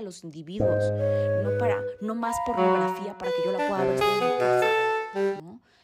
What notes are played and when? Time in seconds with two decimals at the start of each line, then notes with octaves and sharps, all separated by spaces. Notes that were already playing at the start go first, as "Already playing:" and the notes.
0.60 G#2 C5
0.99 C#5
1.44 B4
2.22 F5 A#5 B5
2.57 F#3
3.24 B4
3.58 D4
3.77 C3
4.01 G#4
4.21 B3
4.39 B2
4.62 A4
5.15 G3